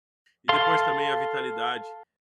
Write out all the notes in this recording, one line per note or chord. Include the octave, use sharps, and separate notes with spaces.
A4 F5 C6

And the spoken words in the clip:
E depois também a vitalidade.